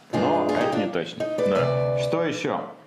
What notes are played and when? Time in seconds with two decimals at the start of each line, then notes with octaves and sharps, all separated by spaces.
0.13 G2 D#3 G#3 D4 F4 G#4
0.49 F4 G#4
0.61 D#4 G4
0.72 D4 F4
1.20 D#4
1.38 B4 D5
1.55 D2 C3 F3 B4 D5